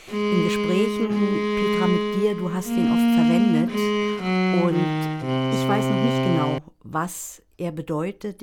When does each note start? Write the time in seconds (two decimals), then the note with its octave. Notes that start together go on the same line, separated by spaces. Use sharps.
0.11 G#3
1.13 G#3
2.68 A#3
3.71 G#3
4.22 F#3
4.73 D#3
5.25 C3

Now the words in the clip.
in Gesprächen, Petra, mit dir, du hast den oft verwendet. Und ich weiß noch nicht genau, was er bedeutet.